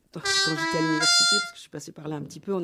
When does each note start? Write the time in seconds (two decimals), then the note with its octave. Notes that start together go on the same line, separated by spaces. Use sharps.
0.25 G4
0.57 E4
1.01 F5